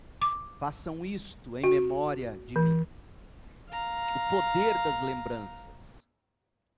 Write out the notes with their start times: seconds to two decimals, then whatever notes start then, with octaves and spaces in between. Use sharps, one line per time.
0.22 D6
1.64 F#4
2.56 E3
3.69 F5 A#5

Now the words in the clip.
Façam isto em memória de mim. O poder das lembranças.